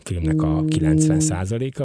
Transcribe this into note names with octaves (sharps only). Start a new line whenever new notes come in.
D#3
D#3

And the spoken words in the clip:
filmnek a 90%-a,